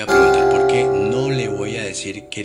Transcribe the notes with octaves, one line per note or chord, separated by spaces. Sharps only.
C2 C3 C#4 F4 F#4 F5